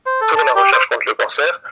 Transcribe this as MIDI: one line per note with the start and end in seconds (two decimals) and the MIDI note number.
0.06 0.20 72
0.21 0.32 69
0.35 0.52 81
0.55 0.70 67
0.73 0.82 72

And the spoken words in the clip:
pour la recherche contre le cancer.